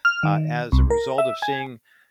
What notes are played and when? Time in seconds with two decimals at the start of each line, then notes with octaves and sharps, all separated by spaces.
0.05 F6
0.23 D#3
0.72 C2
0.90 A#4
1.18 E5
1.42 G#5